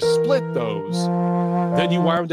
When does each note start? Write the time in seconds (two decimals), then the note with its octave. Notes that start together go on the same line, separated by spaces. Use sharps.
0.02 E3 A#4
0.87 F3
1.72 D5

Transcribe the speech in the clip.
split those, then you wound